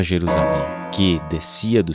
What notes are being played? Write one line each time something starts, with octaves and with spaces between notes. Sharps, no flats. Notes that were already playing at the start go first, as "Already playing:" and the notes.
F2 D#4 B4 C#5